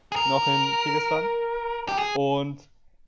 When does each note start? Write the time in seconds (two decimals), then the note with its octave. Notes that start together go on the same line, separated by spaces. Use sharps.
0.12 G#4
0.16 A#4
1.88 G4
1.98 G#4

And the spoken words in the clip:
noch in Kirgisistan. Und